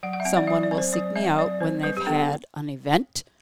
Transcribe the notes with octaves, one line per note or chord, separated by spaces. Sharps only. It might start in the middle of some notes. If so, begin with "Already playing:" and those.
F#3 F#5
F#5
E5
C4 F#5
D5
F#3 E5
D5
C4
C5
F#3 D5
C4 E5
F#3 D5
C4 C5
G3 B4
G4
B3 D4 A4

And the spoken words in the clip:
someone will seek me out when they've had an event